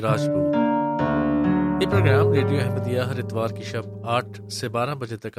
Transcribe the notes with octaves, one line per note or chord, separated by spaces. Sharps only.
D3
A#3
D2
F#3
G#2
G3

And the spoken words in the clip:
راجپوت۔ یہ پروگرام ریڈیو احمدیہ ہر اتوار کی شب آٹھ سے بارہ بجے تک